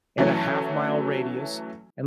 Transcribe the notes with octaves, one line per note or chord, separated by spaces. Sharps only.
E3 F#3 A3 C#4